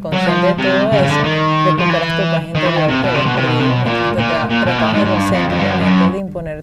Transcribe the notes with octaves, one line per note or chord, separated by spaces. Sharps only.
F#3
F3
C3
C#3
C#3
D3
D#3
F3
E3
D#3
E3
D#3
C3
B2
C3
B2
C3
B2
C3
B2
A#2
A#2
A#2
B2
A#2
A2
G#2
G#2
G2
F2
F2
G2
F#2
F#2